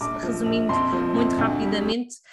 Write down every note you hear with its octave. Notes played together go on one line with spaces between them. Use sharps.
A#1 D6
F3
A#1
F2 C6
F3
F2
D2
G3